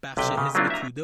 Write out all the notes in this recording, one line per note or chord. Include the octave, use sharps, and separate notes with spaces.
B1 C3 B4 G5
C#3
F#3 A#3 C4 D4 E4 F4
E5 A#5